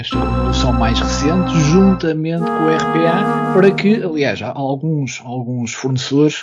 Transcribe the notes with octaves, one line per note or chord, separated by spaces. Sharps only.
B1 C4 E6
D#3 G3 A#3 B3 G#4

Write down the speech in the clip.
esta revolução mais recente, juntamente com o RPA, para que, aliás, há alguns, alguns fornecedores